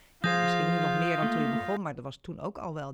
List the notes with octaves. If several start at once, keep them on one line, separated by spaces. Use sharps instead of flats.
F3 F4 G#4 C5 D#6 G6 A#6
A3 A#3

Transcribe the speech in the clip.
misschien nu nog meer dan toen je begon, maar dat was toen ook al wel,